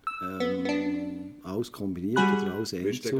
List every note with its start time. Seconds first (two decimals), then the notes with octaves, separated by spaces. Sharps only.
0.07 E6
0.40 B3
0.65 B3 D4
2.16 G3 F#4 G#4 B5 F#6